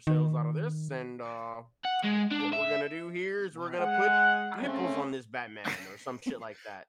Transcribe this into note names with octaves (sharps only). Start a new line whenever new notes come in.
D#3
F#5
G#3
D4
E5
G#3 F#5
C#3 A3 C4 C#4